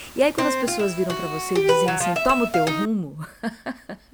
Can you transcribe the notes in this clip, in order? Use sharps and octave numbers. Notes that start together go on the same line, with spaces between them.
C4
F4
E4
F#4
G4
B4
F#3
F3
E5
E5
F5
D#4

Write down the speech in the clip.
E aí quando as pessoas viram para você e dizem assim: "Toma o teu rumo",